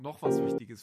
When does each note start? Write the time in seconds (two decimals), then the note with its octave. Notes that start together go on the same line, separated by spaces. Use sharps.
0.25 C#3 F3 A#3 G4 A#4